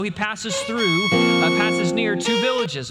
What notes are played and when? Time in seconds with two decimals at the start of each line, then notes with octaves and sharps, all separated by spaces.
0.49 C#5
0.77 C#6
1.12 F3 A#3 C4
2.24 A#4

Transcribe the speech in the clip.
he passes through, uh, passes near two villages,